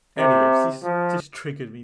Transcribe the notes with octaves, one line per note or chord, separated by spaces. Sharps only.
C3
F3